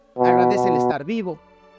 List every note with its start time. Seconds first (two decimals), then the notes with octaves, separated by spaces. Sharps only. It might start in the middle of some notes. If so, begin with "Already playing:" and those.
0.18 B2
0.55 B2